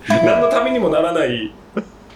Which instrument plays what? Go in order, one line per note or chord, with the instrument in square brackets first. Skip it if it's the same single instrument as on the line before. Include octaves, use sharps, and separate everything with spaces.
[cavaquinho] E4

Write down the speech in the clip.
何のためにもならない。